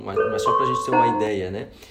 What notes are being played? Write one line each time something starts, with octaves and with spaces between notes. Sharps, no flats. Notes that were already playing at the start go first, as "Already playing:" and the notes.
A4 B4 C#5
C6 C#6
D#4 C5 F#5 A#5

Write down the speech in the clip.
Mas, mas só para a gente ter uma ideia, né?